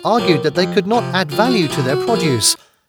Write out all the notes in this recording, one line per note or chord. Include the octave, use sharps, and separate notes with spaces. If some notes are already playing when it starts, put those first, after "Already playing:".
Already playing: F4
A2 F3 A#3
F2
C3 F3
F2 F4
F#4
F4
D#4
C3 F3 E4
F#4
A#1 E4
F4
E4